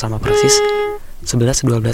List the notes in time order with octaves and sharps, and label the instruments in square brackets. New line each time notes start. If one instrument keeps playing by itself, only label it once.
[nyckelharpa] G#4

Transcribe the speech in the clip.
sama persis 11-12